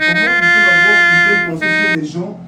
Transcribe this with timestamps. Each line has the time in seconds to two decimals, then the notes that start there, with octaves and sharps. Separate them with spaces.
0.01 D#4
0.14 D#4
0.27 F4
0.41 F4
1.62 D#4